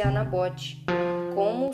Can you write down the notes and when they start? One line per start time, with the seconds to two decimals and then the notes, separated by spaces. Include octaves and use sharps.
0.04 C3 D#3
0.88 F3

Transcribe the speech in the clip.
a Nabote: Como